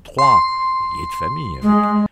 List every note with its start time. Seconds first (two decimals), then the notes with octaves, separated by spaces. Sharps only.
0.19 C6
1.62 G#3